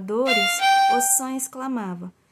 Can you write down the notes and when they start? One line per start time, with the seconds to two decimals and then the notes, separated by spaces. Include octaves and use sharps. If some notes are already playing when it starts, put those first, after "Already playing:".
0.27 F5
0.61 G5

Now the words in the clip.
dores, Ossan exclamava: